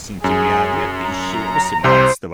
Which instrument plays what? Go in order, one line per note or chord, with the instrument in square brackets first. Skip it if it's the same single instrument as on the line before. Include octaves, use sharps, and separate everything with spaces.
[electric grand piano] F#2 [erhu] G#4
[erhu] A#5
[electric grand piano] C2 C3 G6 [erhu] C5